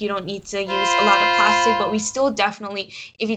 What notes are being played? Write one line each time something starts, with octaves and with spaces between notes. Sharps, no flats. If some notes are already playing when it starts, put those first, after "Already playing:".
F4 C5 B5